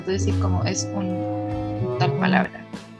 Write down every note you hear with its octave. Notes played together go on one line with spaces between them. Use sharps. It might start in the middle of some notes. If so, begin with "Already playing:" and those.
F#2
A2
G#2
B2
C#3
F#3